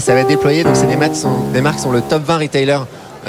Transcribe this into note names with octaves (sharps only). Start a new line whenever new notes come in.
G4
C2
D#3
C#2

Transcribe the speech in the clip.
ça va être déployé. Donc c'est des, marques qui sont, des marques qui sont le top 20 retailers